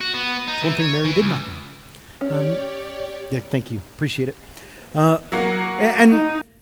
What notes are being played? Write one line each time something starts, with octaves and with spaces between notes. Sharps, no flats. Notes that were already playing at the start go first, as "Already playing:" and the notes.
F#4
B3
D#4
E3
C#5
E3
C#2
C#4 G4 C#5 D5
F#3 A#3 F#4
D#4